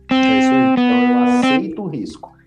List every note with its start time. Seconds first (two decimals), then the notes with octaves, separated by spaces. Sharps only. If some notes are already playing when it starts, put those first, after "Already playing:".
0.11 C4
0.77 B3
1.43 C4